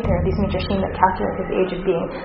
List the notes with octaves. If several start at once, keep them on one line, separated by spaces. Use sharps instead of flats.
F1 D#2